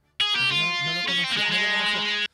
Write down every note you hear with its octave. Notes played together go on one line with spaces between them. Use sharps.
G#4
G4
F4
C#4
C4
A#3
G#3
G#3